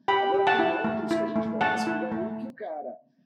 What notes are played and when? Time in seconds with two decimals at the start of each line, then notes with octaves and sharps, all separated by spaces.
0.08 G4 G5 B5
0.34 G4
0.47 F#5 A5
0.59 E4
0.84 A3
1.11 E4
1.36 A3
1.61 A3 F#5 A5
1.87 E4
2.12 A3